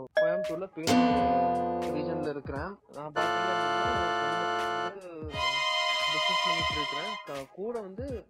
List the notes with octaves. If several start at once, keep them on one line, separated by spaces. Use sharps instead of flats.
D#5
F2 F3 G3 B3 D4
A2 F4 A4 D5 F#6
D#5 F5 B5 C6